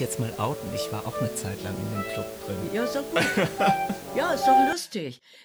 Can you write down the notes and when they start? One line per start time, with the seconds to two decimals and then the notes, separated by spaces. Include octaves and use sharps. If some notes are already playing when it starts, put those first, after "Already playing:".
Already playing: F#3 A3
0.28 A2 G3
0.69 A2 E3 A3 D5
1.11 B2 A3 D5
1.52 F#2 E3 G3
1.93 A2 G3 E5
2.35 A2 G3
2.76 G2 E3 A3 D5
3.17 A2 G3 F#5
3.58 F#2 C#3 E3 G5
4.00 F#2 C#3 G3
4.41 E2 B2 G3 G5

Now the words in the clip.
jetzt mal outen. Ich war auch eine Zeit lang in dem Club drin. Ja, ist doch gut. ja, ist doch lustig.